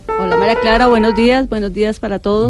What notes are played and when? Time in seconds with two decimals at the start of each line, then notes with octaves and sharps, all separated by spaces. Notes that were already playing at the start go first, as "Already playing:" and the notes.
0.09 A4
0.31 A#4
0.56 B4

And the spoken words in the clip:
Hola María Clara, buenos días, buenos días para todos.